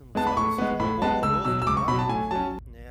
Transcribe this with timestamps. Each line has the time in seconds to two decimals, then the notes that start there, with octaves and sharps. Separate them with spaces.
0.15 G#3 B3 A5
0.27 B5
0.37 A2 C#6
0.58 G#3 B3
0.80 A2 B5
1.02 G#3 B3 A5
1.23 C#2 E6
1.45 B2 F#3 E6
1.62 E6
1.67 C#2 D6
1.77 C#6
1.88 B2 F#3 B5
1.99 A5
2.09 A2 G#5
2.31 F#3 C#4 A5